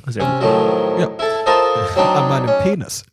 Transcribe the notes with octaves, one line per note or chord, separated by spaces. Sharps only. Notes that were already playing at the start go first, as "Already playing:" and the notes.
C3 C#4
A2 D#3 F3 F#3
E4 A4
F4 A4 A#4 C5 D#5
F#3 C4 D4 D#4
C#4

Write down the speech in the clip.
Sehr gut. Ja. An meinem Penis.